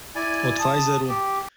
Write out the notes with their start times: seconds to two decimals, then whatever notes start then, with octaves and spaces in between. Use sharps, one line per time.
0.15 E4 D5 G#5
0.59 A5 D#6
1.08 G4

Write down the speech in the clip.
od Pfizeru